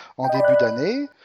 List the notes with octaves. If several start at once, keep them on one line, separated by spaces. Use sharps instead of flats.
G5
D#5
B5
D5
F#6